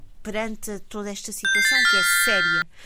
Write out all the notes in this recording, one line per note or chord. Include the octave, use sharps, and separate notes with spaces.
G6
C7
A6
B6
F6